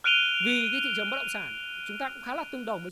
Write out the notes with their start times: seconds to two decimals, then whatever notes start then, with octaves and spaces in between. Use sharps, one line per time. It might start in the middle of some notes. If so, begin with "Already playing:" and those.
0.04 F6 F#6 D7 D#7 F7 G7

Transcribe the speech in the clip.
vì cái thị trường bất động sản chúng ta cũng khá là tương đồng với